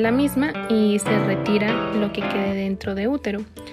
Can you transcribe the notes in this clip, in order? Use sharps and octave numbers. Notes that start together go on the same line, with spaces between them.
B1
G3
C#3 E3 B3 C4 D4 E4
F3 E5 A#5
E3 G3 G#3 C#5 D#5 A#5
G3 G#3 C4 D4 F4